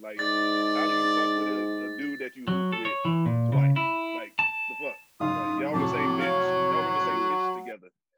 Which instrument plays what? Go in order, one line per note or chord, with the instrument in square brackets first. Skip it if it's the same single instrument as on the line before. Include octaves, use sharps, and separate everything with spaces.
[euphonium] G#2 [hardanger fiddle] D5 [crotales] A6
[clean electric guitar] F#3
A4
C#5
E3
A#2
C#3
E4
A5
[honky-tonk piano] F#1 G#2 F5 [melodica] F4 D#6
[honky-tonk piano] F2 A2 C3 [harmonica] F#3 [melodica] A5 [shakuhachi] D6
[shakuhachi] C#5 [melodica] F5
[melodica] F#4
[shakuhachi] F#5